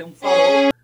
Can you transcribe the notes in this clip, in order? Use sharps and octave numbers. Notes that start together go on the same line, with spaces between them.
C#4 G#4